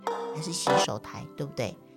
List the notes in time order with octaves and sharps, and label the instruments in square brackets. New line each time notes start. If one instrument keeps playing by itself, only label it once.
[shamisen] A#4
[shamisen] E3 B3 [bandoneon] G3